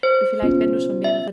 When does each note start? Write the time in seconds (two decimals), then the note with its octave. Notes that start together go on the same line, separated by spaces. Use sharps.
0.03 C5
0.42 B3 C#4 F4
1.04 E5